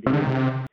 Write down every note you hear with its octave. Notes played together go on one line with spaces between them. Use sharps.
C3
D3
D#3
C3